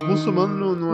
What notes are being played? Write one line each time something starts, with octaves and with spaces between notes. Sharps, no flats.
D#3